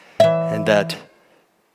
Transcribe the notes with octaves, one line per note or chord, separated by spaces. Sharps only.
E3 E5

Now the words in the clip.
And that